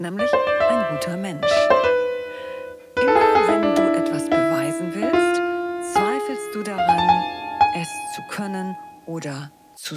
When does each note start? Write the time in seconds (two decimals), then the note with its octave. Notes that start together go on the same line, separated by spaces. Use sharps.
0.19 D5
0.33 C5
0.47 D5
0.60 E5
1.43 D5
1.51 E5
1.57 D5
1.70 C5
1.84 B4
2.97 B4
3.08 A4
3.15 G#4
3.21 A4
3.35 G#4
3.49 E4
3.63 D4
3.77 E4
4.32 E4
5.02 E4
5.13 F4
5.96 G#4
6.78 F5
6.89 G#5
6.98 A5
7.09 G#5
7.61 G#5